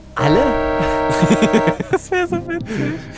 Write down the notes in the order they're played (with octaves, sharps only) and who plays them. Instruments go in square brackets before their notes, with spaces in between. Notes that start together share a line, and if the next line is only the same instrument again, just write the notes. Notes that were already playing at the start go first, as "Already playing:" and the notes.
[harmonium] D#4 A#4 C#5 E5 G5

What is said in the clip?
alle? Das wäre so witzig.